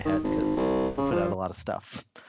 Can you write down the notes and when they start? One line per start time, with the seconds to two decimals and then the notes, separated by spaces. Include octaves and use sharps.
0.05 D#3
0.23 G#1
0.56 C2
0.97 C#3
1.12 F3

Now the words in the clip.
head because we put out a lot of stuff